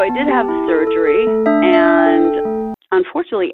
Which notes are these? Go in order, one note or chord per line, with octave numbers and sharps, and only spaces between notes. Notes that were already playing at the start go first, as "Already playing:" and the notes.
Already playing: A5
B3
G4
E4
A4
A4
A4
A3
D4 E5
D4
E5
D4
G5
A4
A4
A3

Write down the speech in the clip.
I did have the surgery, and unfortunately,